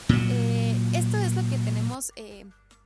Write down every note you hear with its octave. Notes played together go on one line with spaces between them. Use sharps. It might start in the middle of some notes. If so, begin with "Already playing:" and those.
A#2 F#3